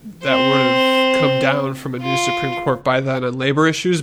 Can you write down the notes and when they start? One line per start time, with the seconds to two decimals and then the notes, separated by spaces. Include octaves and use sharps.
0.24 C4 C5
2.02 F4